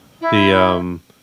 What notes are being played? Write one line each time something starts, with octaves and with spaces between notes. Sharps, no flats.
E4
E4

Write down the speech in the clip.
the um